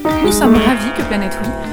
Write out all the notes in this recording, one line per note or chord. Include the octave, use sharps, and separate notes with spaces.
D#4
G#3
A3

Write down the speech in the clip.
nous sommes ravis que Planète Oui,